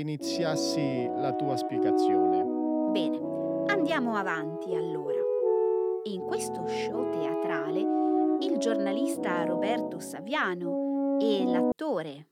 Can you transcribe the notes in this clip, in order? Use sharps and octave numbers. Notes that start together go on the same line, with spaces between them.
G#2 F#3 B3 C#4 E4
D#4 F#4
D#4 F#4
B3 D#4
F#2 D#3 F#3 B3 C#4 E4
E4 G#4
F#4 A4
G#4 B4
F#4 A4
E2 B2 A3 F#4 A4
E4 G#4
D#4 F#4
C#4 E4
F#2 C#3 F#3 A3 B3 D#4
C#4
C#4
B3 D#4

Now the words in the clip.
iniziassi la tua spiegazione. Bene, andiamo avanti allora. In questo show teatrale il giornalista Roberto Saviano e l'attore